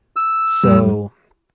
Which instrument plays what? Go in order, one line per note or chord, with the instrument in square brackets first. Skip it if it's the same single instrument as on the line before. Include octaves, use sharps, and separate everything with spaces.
[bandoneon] E6
[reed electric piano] F2 G3